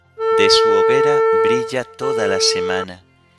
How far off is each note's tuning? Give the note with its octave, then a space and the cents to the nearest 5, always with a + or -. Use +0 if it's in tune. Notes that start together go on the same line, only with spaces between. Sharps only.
A4 +30
A4 +20